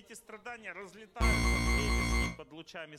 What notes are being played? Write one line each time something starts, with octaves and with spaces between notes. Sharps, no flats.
A#1 C#6 C7